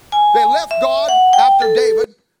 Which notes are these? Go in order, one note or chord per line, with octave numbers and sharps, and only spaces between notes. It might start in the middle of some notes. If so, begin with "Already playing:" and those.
G#5
E5
F#5
G5
A4